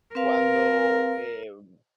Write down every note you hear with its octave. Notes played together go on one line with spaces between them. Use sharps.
C4 A#4 B4 F5